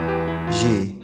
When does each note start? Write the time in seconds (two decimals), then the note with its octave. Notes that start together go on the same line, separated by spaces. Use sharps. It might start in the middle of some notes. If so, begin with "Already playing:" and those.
Already playing: E2 E3
0.08 G4
0.28 E4
0.47 F4